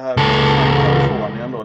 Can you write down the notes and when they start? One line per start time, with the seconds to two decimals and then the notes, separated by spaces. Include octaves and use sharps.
0.17 C#2 A4